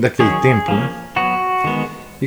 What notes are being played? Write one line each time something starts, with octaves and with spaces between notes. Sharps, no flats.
D#3 F#3 C#4 G#4
F3 A#3 C#4
F#3 B3 F#4
D#3 G#3 B3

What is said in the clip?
daquele tempo. Né? E